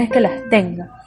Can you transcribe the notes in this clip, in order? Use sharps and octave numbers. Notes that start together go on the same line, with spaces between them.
C5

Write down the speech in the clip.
es que las tenga.